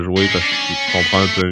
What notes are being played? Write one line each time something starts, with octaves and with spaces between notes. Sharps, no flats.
G#3
C#4
D4
C#4
B3
C#4
B3
A3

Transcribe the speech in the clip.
joué parce que tu, comprends un peu